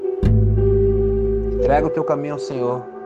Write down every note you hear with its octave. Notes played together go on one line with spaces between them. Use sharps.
G#1 A3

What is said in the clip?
Entrega o teu caminho ao Senhor.